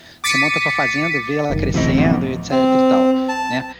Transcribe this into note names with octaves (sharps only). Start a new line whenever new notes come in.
D6 A6 B6 C#7 D#7
F#1 D#3
D1 A1 C3 F3 E4 D#5
F3 B3
C4
A5